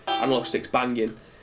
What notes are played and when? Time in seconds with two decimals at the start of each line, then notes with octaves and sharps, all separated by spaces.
0.07 E3 G4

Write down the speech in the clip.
analog sticks banging.